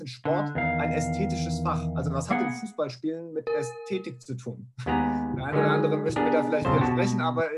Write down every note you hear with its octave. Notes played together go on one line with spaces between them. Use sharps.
D3
E2 D#3 F5
A#3 B3 G#4 F#5
A#4
D#2 G#3 B3 G4 G#4 A#5
D3 D#3 F#3 G#3 G#4
B3 D4 G4 G#4 A#4
B1 F2 C#3 C5
B2 F#4 G4 A5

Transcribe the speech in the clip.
denn Sport ein ästhetisches Fach? Also was hat denn Fußballspielen mit Ästhetik zu tun? Der eine oder andere möchte mir da vielleicht widersprechen, aber